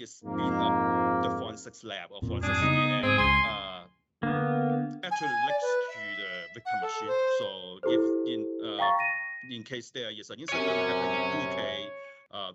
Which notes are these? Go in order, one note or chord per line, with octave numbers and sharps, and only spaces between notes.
F2 G#2 A#3
F2 A#2
F2 G#2 G3 D4 G#4
C#3 B3 D#4
G#2 C4 G#4
C#2 G#3 G#5 C6
D3 A#3 B3
G#5
D5
B4
E5
F#5
A4
C5
E4 G4 A4 C5
F5 G5 A#5 C#6 A6
A#6 D#7
F#2 C3 C#5 G#5